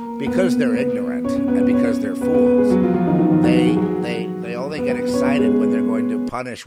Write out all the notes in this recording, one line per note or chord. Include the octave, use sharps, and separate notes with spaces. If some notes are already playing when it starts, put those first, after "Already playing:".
Already playing: A#3 A#4
B3 B4
B3 B4
C#4 C#5
C#4 C#5
B3 B4
B3 B4
C#4 C#5
B3 B4
B3 B4
B3 B4
G#3 G#4
F#3 F#4
F3 F4
F3 F4
D#3 D#4
D#3 D#4
F3 F4
F#3 F#4
F#4
G#4
F#3 F#4
B3 B4
B3 B4
B4
C#4 C#5
B3 B4
G#3 G#4